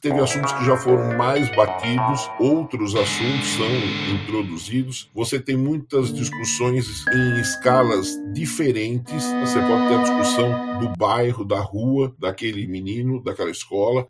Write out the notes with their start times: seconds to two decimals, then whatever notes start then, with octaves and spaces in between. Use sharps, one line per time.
0.11 D2
0.30 E4
0.43 C#3
0.67 C4
0.88 A#1
1.11 D4
1.36 F#5
1.53 D#5
1.68 F#2
1.83 A#4
1.98 A2
2.96 G#2 D3
6.02 D3 A#3
6.32 B5 A6 B6
6.87 D2
7.07 C4 D#5 G#6
7.65 A#3 D4
9.11 B3 D#5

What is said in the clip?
Teve assuntos que já foram mais batidos, outros assuntos são introduzidos. Você tem muitas discussões em escalas diferentes. Você pode ter a discussão do bairro, da rua, daquele menino, daquela escola.